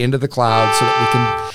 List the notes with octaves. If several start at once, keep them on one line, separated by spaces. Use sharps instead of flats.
G4 A4